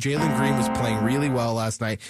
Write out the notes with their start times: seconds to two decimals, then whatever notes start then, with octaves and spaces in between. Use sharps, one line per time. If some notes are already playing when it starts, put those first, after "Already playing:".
0.16 C2 A3 C4 A#5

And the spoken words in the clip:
Jalen Green was playing really well last night.